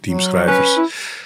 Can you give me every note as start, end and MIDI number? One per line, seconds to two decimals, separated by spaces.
0.04 0.66 54
0.48 0.80 61
0.48 0.80 71
0.77 0.85 64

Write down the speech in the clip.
teamschrijvers